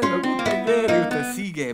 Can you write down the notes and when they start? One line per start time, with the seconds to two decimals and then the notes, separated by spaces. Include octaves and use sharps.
0.02 C#4 F4
0.23 C4
0.39 A#3
0.46 B3 E4
0.67 A3
0.88 A#3 D#4
1.11 B3